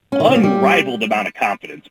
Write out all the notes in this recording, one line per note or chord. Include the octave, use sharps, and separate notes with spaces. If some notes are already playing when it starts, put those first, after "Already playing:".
C#4
D#3
C#3
A#3
G3